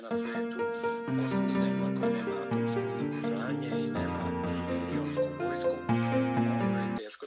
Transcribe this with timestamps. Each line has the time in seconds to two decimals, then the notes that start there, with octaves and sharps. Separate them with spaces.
0.11 A#3
0.35 A#3
0.59 A#4
0.83 A#4
1.08 C3
1.31 G3
1.55 G3
1.79 G3
2.03 A#3
2.27 G4
2.51 A#2
2.76 G4
3.00 D3
3.24 A#3
3.48 D3
3.72 A#3
3.95 F2
4.20 F2
4.43 F2
4.68 C4
4.92 D3
5.17 C5
5.40 F4
5.64 C5
5.89 A#2
6.12 C4
6.37 A#2
6.60 G3